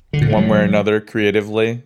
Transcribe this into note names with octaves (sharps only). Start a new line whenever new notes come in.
D3
A#2
D3
F#3